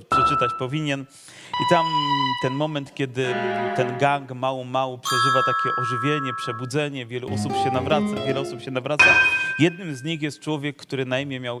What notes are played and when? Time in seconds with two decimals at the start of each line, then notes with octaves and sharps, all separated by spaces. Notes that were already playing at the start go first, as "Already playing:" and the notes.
0.12 E6
1.54 B5
3.24 G3 G#3 F#4 F5
5.05 C#6 D#6 E6 G#6
7.27 G#2
7.50 G4
7.74 F#2
7.90 G#3
8.17 E5
8.29 F4
8.99 G6 D#7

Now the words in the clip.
przeczytać powinien. I tam ten moment, kiedy ten gang mału mału przeżywa takie ożywienie, przebudzenie, wielu osób się nawraca, wiele osób się nawraca. Jednym z nich jest człowiek, który na imię miał